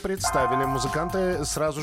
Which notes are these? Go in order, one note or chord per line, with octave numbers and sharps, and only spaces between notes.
F5 F#5 A5 C6 D#6 G6